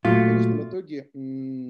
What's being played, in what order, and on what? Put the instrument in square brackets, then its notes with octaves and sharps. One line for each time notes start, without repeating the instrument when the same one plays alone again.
[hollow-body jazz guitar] A#2 F#3 A3 F4